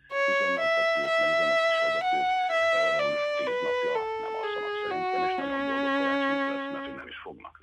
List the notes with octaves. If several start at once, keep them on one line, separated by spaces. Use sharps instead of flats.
C#5
E5
E5
F#5
E5
D5
B4
A4
G#4
F#4
C#4